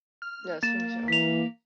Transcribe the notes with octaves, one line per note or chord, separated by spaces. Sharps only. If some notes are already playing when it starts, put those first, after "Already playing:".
F6
A#3 A6 E7
E3 B6 F7